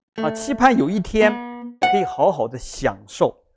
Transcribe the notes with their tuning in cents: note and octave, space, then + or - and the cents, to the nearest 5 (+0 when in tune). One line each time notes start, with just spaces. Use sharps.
A3 +15
B3 -40
F#5 -5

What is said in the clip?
啊，期盼有一天可以好好的享受。